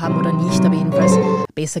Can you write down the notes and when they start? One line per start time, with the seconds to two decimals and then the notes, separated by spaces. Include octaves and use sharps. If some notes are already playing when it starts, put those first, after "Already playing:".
0.03 C3 D#3 F#3 C5
0.47 C3 D#3 F#3
0.92 C#3 F#3 C#5
1.01 C5
1.11 A4
1.22 C5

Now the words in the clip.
haben oder nicht, aber jedenfalls besser